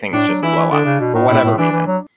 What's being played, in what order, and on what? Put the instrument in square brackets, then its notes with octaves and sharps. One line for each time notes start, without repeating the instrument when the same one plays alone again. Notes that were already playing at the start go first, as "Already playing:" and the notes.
[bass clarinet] A2 [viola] D4
[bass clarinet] F#3
[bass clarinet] E3 [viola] E4
[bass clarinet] E3
[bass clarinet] D3 [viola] D4
[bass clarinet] C#3
B2
A2
[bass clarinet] A2 [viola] E4
[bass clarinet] A2
[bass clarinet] E3 [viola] D4
[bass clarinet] E3
F#3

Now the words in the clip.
things just blow up for whatever mm-hmm. reason.